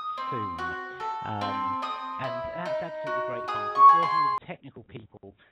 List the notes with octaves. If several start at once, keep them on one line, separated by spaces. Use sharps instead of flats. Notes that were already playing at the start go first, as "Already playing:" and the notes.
Already playing: D#6
C4
F#4
A4
C4
C4 D#6
E4
D#4
F#4
G#4 D#6
C#6
G#4
C6